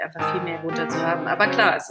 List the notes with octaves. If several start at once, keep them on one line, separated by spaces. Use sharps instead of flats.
G#2 D#3 A5 D#6 E6
A#3 G4
C3 D#3 E3 C4 D#4
C#3 F#3 C4 C#5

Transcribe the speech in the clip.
einfach viel mehr Grund dazu haben. Aber klar, es